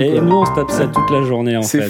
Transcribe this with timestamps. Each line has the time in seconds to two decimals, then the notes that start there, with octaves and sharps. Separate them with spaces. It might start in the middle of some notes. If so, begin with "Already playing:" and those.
0.15 A#2 G3 D4
0.31 A#5
0.42 C2 C6
0.68 A#2 G3 D4
0.96 G#1 C6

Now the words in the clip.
Et quoi. nous, on se tape ça toute la journée en c'est fait.